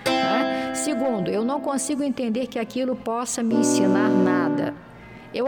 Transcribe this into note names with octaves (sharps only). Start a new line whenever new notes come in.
C4 E4
B2 D4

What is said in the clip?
Né? Segundo, eu não consigo entender que aquilo possa me ensinar nada eu